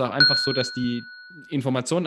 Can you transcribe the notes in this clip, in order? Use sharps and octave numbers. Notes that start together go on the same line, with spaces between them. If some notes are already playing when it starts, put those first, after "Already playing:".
F#6